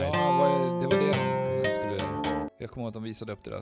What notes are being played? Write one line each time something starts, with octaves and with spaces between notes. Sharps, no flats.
F3
G3
C3
D#4
D2
D#2